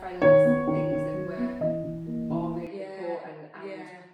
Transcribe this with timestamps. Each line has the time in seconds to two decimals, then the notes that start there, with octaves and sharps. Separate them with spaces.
0.22 D#3 C#5
0.45 B3
0.67 D#3
0.91 D#3
1.14 F#3
1.37 B3
1.61 E3 D#5
1.83 E3
2.06 A#3
2.30 E3